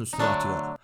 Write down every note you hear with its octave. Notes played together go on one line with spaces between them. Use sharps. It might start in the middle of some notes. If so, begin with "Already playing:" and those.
D#4
D3 F#3 A3 D4